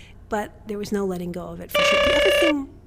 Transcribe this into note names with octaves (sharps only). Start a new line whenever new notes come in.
C#5 D5